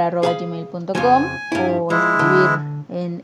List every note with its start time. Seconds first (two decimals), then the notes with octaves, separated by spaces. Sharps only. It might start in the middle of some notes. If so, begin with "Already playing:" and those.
0.23 G#4 F5 B5
0.95 F2 C#3 F3 G#5
1.52 G2 E4
1.90 F3 G#3 E4
2.19 D3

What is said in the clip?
arroba gmail.com o escribir en